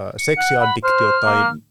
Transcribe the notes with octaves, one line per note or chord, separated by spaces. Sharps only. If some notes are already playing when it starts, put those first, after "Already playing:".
C#7
F#5
B5
C5 F6
A#3